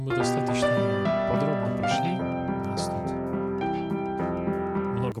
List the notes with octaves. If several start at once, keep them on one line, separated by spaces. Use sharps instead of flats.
F4
B2 G4
B2
D5
G3
G3 E5
G3
B2
F5
C3 G5
F2
G3
F2
C3
G3
E3 G5
G3
F2
G3
G3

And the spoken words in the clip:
мы достаточно подробно прошли. У нас тут много